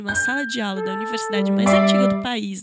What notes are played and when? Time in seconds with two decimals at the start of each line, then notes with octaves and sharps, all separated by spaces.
0.09 G6
0.75 A4
1.36 G3
1.66 D5 E5 C7